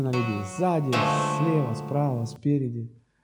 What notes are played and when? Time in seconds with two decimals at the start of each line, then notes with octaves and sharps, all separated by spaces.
0.13 F#3
0.92 D3 F3 F#3 G#3 A3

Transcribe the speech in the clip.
на людей сзади, слева, справа, спереди–